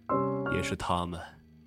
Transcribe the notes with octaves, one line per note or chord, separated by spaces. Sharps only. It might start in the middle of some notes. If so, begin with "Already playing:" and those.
C3 G3 C#4 C6 E6
C#6 F6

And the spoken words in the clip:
也是他们，